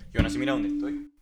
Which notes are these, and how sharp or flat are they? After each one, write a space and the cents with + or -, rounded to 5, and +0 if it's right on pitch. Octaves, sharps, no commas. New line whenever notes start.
D4 -5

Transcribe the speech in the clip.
Y aún así mira dónde estoy.